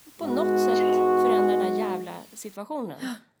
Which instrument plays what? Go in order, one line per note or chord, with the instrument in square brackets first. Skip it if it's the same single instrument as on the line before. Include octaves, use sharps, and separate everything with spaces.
[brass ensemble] G#2 G#3 B3 F#4